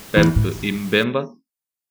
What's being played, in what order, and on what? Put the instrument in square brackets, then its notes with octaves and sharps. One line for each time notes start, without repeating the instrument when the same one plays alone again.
[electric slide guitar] E2 E3 [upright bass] A2
[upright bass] A2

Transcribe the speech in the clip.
Pepe e Mbemba.